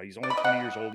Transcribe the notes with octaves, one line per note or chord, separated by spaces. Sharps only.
D5
B5
D#5
F#5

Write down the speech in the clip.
He's only 20 years old.